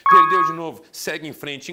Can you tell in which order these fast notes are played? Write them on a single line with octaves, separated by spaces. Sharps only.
C#6 G#6 D#6